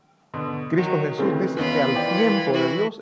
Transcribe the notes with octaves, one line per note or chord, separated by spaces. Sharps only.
B2 D3 B3
D#3 F#3
C#3 E3 A3 C4
D#2 B3 C#4 F4 B5
C5 D5 G5
E3 E4 F#4